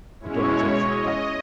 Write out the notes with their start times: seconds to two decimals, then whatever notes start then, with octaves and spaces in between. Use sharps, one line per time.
0.20 B2 G#3 C#4 E4 C#5
0.72 D#5